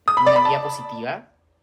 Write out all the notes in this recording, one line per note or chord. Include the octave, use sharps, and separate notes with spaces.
D#6
B5
D5
B5
A5